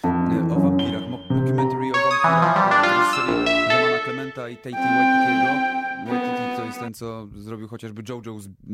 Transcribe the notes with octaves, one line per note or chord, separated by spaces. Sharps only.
F2
E3
F#2
G7
C3
A#5
C#5
D#6
E3
F3
G3
D4
F4
E6
A#1
E5
A4
C4 G5
B3